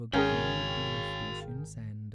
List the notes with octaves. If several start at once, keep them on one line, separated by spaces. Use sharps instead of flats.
G#1 C#4 F#4 G#4 A#4 F5 G5